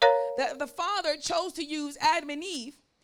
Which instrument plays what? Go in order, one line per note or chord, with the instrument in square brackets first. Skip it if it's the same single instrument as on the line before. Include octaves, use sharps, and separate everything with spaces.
[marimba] A#4 C#5 F5 A#5 F#6 A#6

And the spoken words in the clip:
That the Father chose to use Adam and Eve